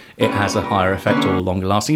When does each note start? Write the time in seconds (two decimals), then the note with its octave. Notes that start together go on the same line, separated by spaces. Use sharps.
0.21 A#2 G3 C#4 B4
0.32 C#5
0.42 C#5
0.53 B4
0.64 A#4
1.07 D3 A#3 C#4 B4
1.17 C#5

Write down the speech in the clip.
it has a higher effect or longer lasting.